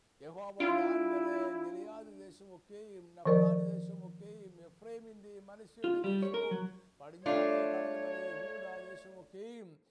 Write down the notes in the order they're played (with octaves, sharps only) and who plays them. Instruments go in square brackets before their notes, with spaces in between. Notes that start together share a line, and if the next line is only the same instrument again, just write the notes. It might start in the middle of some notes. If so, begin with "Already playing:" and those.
[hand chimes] D4 D7 [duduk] E4 [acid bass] F4
[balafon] D#3 F3 A#4 D5
[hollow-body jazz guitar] F4
G3
C#5
A#4
F#3
[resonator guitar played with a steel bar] A3 D4 F4 [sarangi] C#5